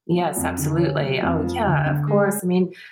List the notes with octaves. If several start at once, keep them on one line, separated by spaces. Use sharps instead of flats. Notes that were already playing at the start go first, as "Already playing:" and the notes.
F#3
F2
D3
C#4
F#3
F2
F3
D2
D3
G#3